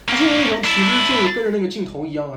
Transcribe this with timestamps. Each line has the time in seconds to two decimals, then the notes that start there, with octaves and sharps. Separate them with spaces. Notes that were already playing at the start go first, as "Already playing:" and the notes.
0.09 A#3 C#4
0.64 D4 E4